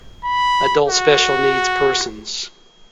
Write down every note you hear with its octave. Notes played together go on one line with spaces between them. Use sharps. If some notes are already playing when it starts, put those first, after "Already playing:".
B5
F#4